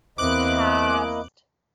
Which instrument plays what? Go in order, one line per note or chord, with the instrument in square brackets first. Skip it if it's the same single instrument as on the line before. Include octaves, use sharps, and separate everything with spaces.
[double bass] E2 C4 [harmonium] A#3 E4 D#5 [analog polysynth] D6 F#6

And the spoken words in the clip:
past,